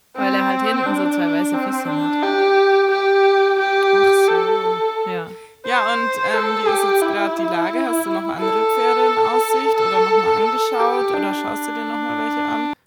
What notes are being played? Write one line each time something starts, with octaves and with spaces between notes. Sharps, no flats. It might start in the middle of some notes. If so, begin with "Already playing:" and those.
C4
D4
C4
D4
G4
G4
G4
A4
C5
A4
G4
E4
A4
A4
A4
G4
D4